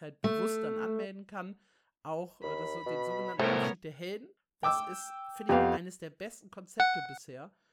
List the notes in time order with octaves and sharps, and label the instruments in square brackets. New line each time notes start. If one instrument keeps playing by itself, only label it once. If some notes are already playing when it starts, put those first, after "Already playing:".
[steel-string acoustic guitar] A3
[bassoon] D#2 [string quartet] B5
[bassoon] B2
[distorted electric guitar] C2 A2 [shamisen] A3 [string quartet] B3 A#4 C#5 [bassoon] C4
[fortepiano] G5 D6 E6
[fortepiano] F2 F5 [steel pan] B3 G4
[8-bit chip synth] F#5